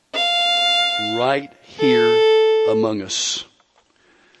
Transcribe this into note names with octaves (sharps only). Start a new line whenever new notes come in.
F5
A4